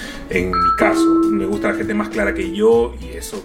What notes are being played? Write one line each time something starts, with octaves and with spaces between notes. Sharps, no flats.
E6
E4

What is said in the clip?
En mi caso, me gusta la gente más clara que yo y eso.